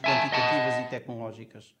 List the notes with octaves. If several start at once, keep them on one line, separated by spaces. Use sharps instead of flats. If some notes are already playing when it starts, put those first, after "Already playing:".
E5 G#5 A5
D#5 F#5 A5